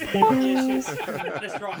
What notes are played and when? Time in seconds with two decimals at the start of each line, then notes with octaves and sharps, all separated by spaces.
0.14 G3
0.22 A4
0.30 C4